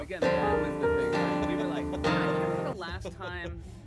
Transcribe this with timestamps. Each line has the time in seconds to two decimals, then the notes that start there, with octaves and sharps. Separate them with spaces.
0.22 F2 D3 G3 D4 C5
0.43 G#4
0.52 A#4
0.83 A#4
1.13 F2 D3 G3 D4
2.04 F2 C3 D#3 G3 A#4